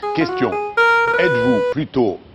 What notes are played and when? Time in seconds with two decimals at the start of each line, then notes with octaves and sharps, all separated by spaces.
0.03 G#4
0.21 F4
0.28 F#4
0.52 G#4
0.77 A#4
1.07 A#4
1.13 B4